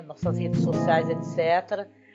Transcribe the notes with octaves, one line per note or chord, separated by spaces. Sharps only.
A#2 F3
D3 E3 F3 A3 A#3 C4
E4 G#4 D#5